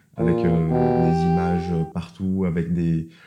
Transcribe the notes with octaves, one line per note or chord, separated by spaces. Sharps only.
A#2 F4
B2 G4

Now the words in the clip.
avec euh, des images partout, avec, des,